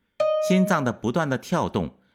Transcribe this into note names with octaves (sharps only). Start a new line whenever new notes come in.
D#5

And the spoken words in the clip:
心脏的不断的跳动，